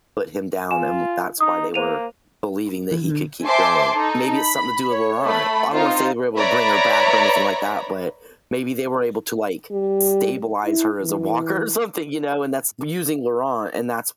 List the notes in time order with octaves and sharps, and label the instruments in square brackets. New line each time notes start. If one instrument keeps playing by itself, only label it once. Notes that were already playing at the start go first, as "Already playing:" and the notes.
[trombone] F4 [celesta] G#5 E7
[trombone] D#4 [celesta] D#6
[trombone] A#3 [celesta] C5 D#7 F7
[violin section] C5 E5 G#5 A5 C6 D6
D#4 A4
B5
C#5
A3 B5
C4 D#4 F4 C5 F5
B4 C#5 D5 E5 A#5 B5
[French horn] G3
E4
E3